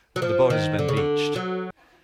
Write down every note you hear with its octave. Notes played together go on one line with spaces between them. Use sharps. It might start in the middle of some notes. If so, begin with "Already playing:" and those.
F#3
F3
D#3
D3
C#3
D3
F#3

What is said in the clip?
The boat has been beached.